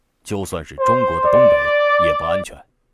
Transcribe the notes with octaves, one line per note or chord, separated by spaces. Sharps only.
C5
D5